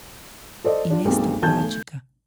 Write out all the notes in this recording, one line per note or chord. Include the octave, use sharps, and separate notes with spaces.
A4 C5 D5 D#5
D4 F4
B1 G2 G#3 A#3 C4 G4
E1 B1 A5 G6 G#6
A3